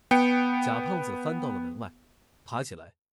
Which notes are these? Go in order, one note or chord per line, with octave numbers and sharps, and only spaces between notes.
B3 G5 C#7